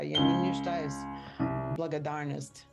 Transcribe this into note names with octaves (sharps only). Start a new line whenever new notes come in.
C#2 G7
C2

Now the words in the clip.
Я не нуждаюсь благодарность